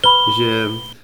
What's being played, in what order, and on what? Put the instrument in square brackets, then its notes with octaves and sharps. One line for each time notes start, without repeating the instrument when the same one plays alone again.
[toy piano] B4 B5 [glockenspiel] G7